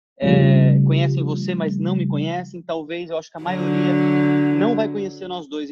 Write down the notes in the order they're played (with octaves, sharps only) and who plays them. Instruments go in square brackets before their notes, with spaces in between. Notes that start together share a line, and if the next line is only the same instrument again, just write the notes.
[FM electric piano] C#3 F3 G3 A3
[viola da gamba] D3 F#3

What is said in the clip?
é, conhecem você, mas não me conhecem. Talvez, eu acho que a maioria não vai conhecer nós dois.